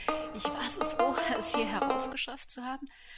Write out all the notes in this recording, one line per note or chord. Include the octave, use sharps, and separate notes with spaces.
D#4
D4
D#4
F4
E4
E4
D4
C#4
C4